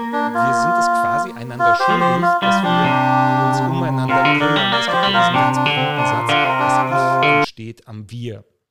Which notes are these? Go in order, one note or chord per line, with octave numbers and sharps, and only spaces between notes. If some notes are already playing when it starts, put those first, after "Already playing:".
Already playing: A#3
D4
F4
F4
G4 C5
F3
G4 C5
F4
G3 F4
F3 D4 G4
C3
C3 F4 A#4
D3
D3 A#4 D5
G3
A#3 A#4 D5
F3 G4 C5 D5
G3
F4 A#4
F3
C3 D4 G4
D4
D3
C4
C3 D4
A#2
D3 F4
C3 A#4
D4 G4
F4
D3